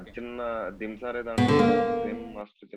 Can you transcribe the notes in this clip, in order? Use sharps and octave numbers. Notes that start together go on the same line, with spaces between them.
B2
D3
A#3